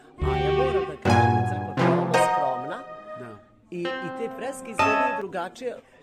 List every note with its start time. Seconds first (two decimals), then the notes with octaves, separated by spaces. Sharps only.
0.21 D2 F#4 G4
1.05 G2 A#2 F#4 G#5
1.77 C3 E3 F3
2.14 C5 D#5 F#5 A#5
3.85 C4
4.79 C#4 C#5 D#5 E5 A5